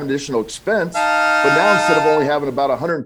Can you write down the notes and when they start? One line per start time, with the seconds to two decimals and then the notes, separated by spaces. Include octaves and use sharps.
0.96 D#4 F5 A5